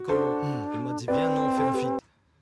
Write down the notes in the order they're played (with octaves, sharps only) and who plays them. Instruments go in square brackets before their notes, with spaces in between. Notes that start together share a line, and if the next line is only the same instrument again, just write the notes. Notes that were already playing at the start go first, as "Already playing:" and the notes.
Already playing: [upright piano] F#4
[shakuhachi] D4 [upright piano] A4 C5
[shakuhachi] C4 [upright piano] B4 D5
[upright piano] A4 C5
G4 B4